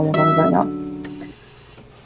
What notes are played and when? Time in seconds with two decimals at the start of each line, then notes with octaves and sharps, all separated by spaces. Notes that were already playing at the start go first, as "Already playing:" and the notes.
Already playing: C#4
0.14 F#3 E5
0.36 D3
0.59 D3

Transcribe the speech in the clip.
urządzenia.